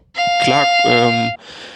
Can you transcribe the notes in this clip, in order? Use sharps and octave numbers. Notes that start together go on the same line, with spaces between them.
F5